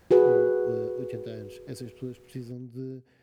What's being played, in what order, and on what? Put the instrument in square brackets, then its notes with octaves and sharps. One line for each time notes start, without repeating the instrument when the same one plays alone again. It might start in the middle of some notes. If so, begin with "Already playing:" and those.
[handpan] F#4 G#4 B4